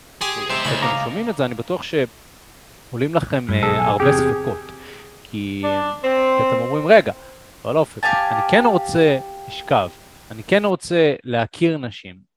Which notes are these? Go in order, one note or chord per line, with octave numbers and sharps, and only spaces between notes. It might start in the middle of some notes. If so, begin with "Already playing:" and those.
G4 G#4 G#5 C6
C3 G#3 C4 C5 E5
D2 C#3 D#4 E4 B5
F5 A#5 D6 D#6
G2
B1 G#4 A4
G#5
E2 C3 G4 G#4
D4
C4
G4 F5 G#5 A5